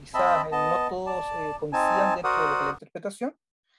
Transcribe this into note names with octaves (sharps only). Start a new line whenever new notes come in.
C4 D#5 E5 A5 B5
B3 D#5 A5
D5 A5
C4 D#4 G#5 A5
F#4 A#4 C5 D5 F#5 D#6